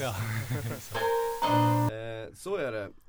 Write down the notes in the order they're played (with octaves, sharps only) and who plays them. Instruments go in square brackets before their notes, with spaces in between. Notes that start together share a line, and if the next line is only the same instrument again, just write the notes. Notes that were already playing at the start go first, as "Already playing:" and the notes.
[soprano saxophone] A#4 [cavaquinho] C5 G#5
[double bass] A#2 D4 [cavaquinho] B4 D#5 C6 [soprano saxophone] C5 [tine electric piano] A#5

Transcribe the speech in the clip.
Ja, exakt. Eh, så är det.